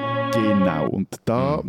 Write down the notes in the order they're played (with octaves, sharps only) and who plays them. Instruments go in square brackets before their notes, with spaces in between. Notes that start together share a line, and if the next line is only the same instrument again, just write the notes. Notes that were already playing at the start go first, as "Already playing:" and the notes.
Already playing: [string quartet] A#2 C#4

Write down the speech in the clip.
Genau, und da mhm.